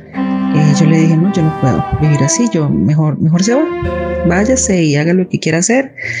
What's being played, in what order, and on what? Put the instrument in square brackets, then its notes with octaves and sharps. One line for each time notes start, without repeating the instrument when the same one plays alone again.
[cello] G3 C4
B2 G4
E4
[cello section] F4
[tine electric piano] D#2 F#3 [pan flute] C5